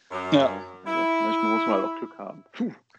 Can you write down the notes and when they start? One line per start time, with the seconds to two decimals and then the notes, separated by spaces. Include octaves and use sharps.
0.11 F#2
0.87 E4